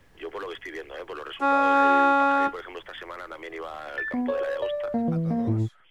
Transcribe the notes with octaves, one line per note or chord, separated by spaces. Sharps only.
C#4
A6
B3
C#5
D5
A#3
E3
A#3
A2